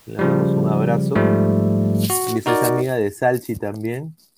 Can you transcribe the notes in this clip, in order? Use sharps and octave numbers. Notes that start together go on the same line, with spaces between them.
C#3 F3 G3
G#2 F3 G3 A3
F#4
D#4 F#4 A#4 D5